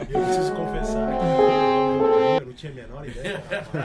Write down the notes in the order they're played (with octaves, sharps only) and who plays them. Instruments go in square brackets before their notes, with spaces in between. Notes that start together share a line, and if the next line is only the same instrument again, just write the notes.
[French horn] F#3 [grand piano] F#4
[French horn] G#3
A3
C4
[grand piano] G#4
[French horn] C4 [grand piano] A4